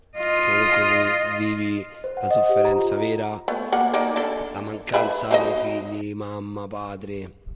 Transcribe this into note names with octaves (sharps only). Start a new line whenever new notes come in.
F4 D#5
C5
F#5
D#5
G4
A#5
F4
A#5
A3 B3
A#3 F#5
A#3 D#4 D5
D4 A4
B4 E5 B5
F#3 D#4 D#5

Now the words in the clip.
Perché comunque come vivi la sofferenza vera, la mancanza dei figli, mamma, padre.